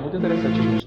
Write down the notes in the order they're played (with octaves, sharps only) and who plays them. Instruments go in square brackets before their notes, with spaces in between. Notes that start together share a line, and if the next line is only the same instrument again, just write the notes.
[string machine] A2 E3 A3 F4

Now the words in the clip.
muito interessante a gente